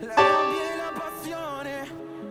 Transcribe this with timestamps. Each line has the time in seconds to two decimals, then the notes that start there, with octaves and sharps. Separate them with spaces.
0.17 G4 C#5 D5 A5 D6